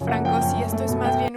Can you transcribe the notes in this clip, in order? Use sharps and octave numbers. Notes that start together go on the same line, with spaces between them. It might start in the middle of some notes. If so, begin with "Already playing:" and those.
Already playing: F#2 C#3 F3
A#3 F#5
F3 G5
F#2 G5
A3
A3
B2
A3 G5